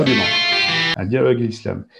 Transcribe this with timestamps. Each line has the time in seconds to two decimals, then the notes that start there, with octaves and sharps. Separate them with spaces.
0.07 A3
0.24 F4
0.53 G4
0.69 E3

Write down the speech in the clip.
Absolument un dialogue avec l'islam.